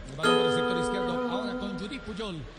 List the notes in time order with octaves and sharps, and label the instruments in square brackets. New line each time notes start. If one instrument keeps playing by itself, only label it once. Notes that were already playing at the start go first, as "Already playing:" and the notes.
[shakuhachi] B3 [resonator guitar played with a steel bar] G#4 A4 D#5 [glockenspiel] F6 G7